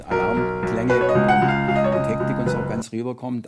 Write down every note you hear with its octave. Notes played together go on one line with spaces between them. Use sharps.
B1 A#4
B1
B1
B2 B4
C#5
D#5
C#2
F#5
C#2
F5
C#2 F5
D#5
C#5
C#2 D#5
C#2
F#1 B4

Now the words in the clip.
Alarmklänge und, und, ja. und Hektik und so ganz rüberkommt.